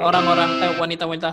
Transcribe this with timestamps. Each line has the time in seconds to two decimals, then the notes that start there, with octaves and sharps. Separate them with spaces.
0.13 C4 E4 C5 E5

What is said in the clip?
orang-orang eh wanita-wanita